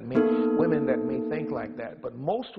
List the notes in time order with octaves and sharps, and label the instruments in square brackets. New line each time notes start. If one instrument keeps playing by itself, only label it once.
[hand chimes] A#3 B3 D#4 A4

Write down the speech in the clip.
may, women that may think like that, but most